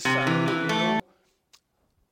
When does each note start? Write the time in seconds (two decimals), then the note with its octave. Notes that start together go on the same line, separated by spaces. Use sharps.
0.05 C3
0.27 E3
0.48 E3
0.69 A3